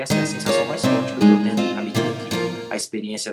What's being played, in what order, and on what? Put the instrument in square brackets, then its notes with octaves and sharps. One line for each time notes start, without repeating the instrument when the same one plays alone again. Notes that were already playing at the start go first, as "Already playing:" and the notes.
[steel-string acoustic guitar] D#3 G#3 D#4
A#3 F4 G#4 C#5
C3 G3 C4 D#4 G#4
G#3 D#4 G#4
C4 F4 C5 D#5
C3 D#3 A#3 F4
F3 A#3 F4 A#4